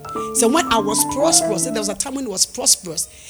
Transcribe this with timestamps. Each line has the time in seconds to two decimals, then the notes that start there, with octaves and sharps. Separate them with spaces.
0.05 E6
0.15 A3 D6
0.36 C4
0.57 C4 E6
0.67 D6
0.78 D3 C6
0.89 B5
0.98 D4 A5
1.09 B5
1.20 E3 G#5
1.30 F5
1.41 E3 E5
1.62 D4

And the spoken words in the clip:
So when I was prosperous, there was a time when it was prosperous,